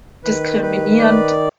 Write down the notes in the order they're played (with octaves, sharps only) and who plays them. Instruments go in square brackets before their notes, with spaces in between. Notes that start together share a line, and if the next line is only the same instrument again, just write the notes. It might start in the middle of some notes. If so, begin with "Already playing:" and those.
[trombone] D#3 [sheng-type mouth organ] B4
[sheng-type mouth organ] B4
D5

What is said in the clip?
diskriminierend